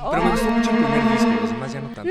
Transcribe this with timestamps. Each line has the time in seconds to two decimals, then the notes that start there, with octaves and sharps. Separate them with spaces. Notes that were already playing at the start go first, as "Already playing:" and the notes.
0.14 A3 A#3